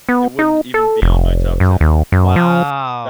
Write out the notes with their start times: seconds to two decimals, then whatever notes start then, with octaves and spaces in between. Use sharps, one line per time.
0.09 B3
0.39 D#4
0.74 A4
1.02 F1
1.60 F#2
1.81 D#2
2.12 F#2
2.36 F3